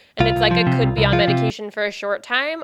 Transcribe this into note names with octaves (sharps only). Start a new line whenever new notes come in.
C2 F4
C2
F3
C3
C2
C2
F3 F4
C3